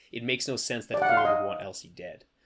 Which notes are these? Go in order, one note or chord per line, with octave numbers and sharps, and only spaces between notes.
D5
F#5
F5
C6
D#5